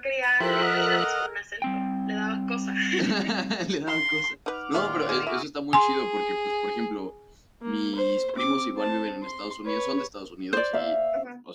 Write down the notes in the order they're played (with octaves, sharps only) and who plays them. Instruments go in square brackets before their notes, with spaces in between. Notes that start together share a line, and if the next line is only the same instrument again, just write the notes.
[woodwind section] B5
[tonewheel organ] F3 E5 F#6 [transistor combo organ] E4 G4 C5 [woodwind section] A4 A#4
[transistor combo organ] D#5 F#5 F6
[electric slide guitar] G3 C4 G5
[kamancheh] C6
[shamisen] D#4 B4 [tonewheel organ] F#5 D6 F6
[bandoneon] A#2 D#3 F4 [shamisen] G#3 B3 E5
[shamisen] G#4
[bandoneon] E4 F#4 G#4 [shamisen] E5
[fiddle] G#4 [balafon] G#5 C6
[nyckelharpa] A#3
C5
C4 D6
C5 A5
C6
B4 C#5
[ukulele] C5 D5
[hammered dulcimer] E5 F5